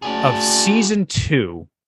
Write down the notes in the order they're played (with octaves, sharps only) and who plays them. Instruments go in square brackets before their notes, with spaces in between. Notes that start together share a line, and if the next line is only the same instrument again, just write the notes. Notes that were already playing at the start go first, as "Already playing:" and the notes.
[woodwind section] G3 A3 A5 [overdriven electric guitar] F#4 G#4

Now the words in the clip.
of season 2